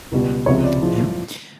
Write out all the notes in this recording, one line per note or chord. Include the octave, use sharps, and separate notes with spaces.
C#2 B2 G3
C#2 C3 F3 G#3 C#5
D5
A2 F3 G#3